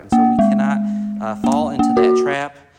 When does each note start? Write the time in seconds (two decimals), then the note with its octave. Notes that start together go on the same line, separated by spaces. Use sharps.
0.12 A#3
0.39 G#3
1.44 A#3
1.79 A#3
1.97 F#4